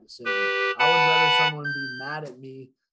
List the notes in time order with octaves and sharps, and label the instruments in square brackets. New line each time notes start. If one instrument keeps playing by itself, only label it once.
[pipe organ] G4 B4
B4 F#5 A5 B5
G6